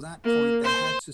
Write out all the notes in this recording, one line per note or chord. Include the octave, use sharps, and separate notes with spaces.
A#3
C5